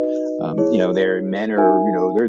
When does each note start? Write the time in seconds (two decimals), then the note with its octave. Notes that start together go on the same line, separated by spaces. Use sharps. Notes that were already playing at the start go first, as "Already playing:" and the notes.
Already playing: D#4 F#4 B4 D#5
0.58 E4 G#4 C#5
1.57 D#4 F#4 A#4 E5 G#5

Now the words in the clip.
um, you know, their men are, you know, they're